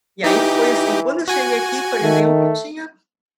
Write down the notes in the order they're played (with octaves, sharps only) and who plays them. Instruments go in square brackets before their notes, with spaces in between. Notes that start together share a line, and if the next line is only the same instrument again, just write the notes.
[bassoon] E3 [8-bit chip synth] D#4 G4
[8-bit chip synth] F#4 G#5
[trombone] D#3 [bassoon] A3